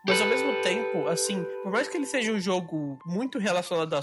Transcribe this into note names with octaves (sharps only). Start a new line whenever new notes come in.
G4 A4 B4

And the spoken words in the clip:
Mas ao mesmo tempo, assim, por mais que ele seja um jogo muito relacionado à